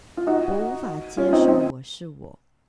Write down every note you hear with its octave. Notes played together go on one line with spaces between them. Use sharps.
F4
D#4 F#4
C#4 F4
F4
C4 D#4
C4 D#4